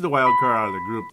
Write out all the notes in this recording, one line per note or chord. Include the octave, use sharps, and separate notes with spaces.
B5 B6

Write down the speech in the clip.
the wild card out of the group